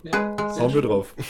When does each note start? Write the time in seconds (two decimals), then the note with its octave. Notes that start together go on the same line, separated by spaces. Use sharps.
0.13 G#3 G#4 B4
0.38 G#3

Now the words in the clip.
Ja, sehr Hauen wir drauf.